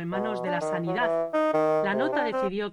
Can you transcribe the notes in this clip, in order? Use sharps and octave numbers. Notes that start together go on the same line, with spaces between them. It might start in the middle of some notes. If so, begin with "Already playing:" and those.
B2
D4
D#3
F#3
E3
D#4
D#3
C3
D4
C4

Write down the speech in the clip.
en manos de la sanidad. La nota decidió